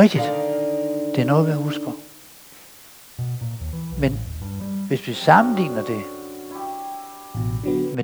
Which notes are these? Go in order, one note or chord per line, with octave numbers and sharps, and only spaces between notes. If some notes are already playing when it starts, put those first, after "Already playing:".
D3 D#3 D#4 D5 F5
B2
A#2
D#2
E3
B1
A1
D#1
G2
G3
C3
F#2 D3 F#4
E4 G4
A1 B2
D3 F#3 B3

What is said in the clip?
rigtigt. Det er noget, vi husker. Men hvis vi sammenligner det med